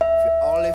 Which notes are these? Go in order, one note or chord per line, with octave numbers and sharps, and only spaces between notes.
E5